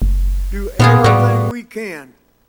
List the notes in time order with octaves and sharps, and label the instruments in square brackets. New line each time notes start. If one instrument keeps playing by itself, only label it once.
[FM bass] F#1
[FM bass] A#2 [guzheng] B3 F4 G#4
[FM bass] A2 [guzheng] G3 F#4